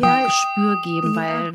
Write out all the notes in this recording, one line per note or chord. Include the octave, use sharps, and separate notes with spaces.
G5 D#6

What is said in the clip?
ja, mal ein Gespür geben, ja. weil